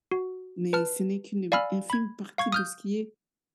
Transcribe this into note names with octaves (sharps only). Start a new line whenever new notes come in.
F#4
B4 A5 F6
D5 F5 G#5 B5 E6 F6
B5 G#6
F5 C#6 G#6
D#6 F6 G6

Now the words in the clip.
Mais ce n'est qu'une infime partie de ce qui est